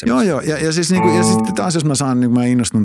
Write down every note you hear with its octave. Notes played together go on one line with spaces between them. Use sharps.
A2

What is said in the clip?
se. Joo, joo. Ja, ja, siis niinku, ja sitten taas jos mä saan, niin mä innostun